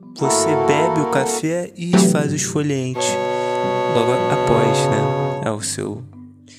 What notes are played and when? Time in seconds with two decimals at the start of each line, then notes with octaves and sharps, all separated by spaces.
0.19 A3 A#3 E4 F#4 A4 A#4
1.93 C3 E3 F#3 A3 G4
2.96 B2 C#5 A5
4.37 C#3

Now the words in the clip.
você bebe o café e faz o esfoliante logo após, né? É o seu